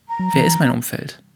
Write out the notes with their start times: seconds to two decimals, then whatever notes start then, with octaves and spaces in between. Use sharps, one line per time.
0.09 A#5
0.19 F#3
0.34 E3
0.47 E3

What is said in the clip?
wer ist mein Umfeld?